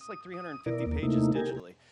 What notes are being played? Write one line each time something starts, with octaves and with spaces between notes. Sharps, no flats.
D#6
D#6
B2 E4 A#4 D5
D#2 A#3
C3 A3 A#3 D#4 E4
G4 A#4 G#5